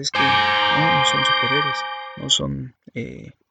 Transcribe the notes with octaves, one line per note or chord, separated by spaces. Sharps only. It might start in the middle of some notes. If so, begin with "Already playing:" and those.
C5 G#5 A#5 D6 G6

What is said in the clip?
es que no, no son superhéroes, no son eh,